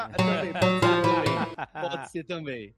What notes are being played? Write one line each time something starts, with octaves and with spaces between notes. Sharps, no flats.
F#3
F#3
F3
E3
E3